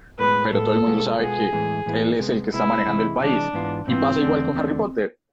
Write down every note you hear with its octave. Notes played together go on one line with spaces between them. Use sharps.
A2 G#3 B3 B4
A2 G#3 B3 A4
B2 G#3 B3 F4
B2 G#3 B3 F4 G#4
A2 E3 G#3 B3 E4
A2 E3 G#3 B3 E4
C3 G#3 B3
C3 G#3 B3 E4
C3 E3 G#3
C3 E3 G#3 D4
G#2 E3 B3 F4
G#2 E3 B3 C4 F4
E2 D3 A3 D4
E2 D3 A3 D4